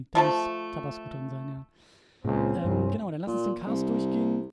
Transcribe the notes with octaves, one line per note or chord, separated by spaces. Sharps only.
F3 A3 A5
C#2 A#2 C4 C#4
C2 G2
A#2
C2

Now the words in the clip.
Äh, da muss Tabasco drin sein, ja. Ähm, genau, dann lass uns den Cast durchgehen.